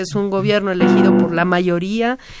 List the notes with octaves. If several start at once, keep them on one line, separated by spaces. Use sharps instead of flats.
B2 G3 B3 F4